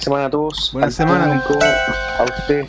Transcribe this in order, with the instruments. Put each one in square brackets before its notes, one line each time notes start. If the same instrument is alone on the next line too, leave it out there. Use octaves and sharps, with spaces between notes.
[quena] C5 [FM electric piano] F#5 G5 E6
[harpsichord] E5 [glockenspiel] F#6 C#7 F#7